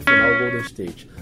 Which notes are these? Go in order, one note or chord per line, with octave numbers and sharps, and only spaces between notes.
C#4